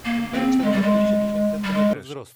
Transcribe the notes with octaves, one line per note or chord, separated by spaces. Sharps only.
A#3
C4
G#3
G3
G#3
G3
G#3